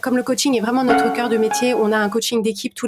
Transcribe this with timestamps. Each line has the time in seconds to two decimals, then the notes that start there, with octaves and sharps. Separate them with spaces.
0.89 C#4 A4 F5 F#5
1.51 G#5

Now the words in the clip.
Comme le coaching est vraiment notre cœur de métier, on a un coaching d'équipe tous